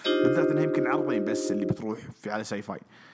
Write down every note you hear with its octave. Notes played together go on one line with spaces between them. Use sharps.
D4 D#4 F4 G4 C5 D#5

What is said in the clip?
بالذات إنها يمكن عرضين بس اللي بتروح في على Syfy.